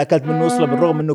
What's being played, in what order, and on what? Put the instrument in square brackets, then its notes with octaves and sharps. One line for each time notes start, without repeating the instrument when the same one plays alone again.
[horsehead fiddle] B3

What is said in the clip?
أكلت منه وصله بالرغم إنه